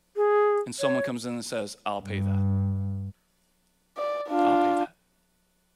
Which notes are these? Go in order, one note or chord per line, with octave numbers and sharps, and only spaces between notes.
G#4
C#5
G2
D5
D4 F4